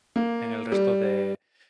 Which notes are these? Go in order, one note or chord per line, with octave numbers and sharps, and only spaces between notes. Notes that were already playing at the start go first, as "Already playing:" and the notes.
A#3
G3